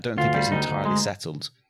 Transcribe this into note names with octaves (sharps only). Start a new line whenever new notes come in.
D2 F4
G3
D2 D#4
D2
G#3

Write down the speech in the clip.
don't think it's entirely settled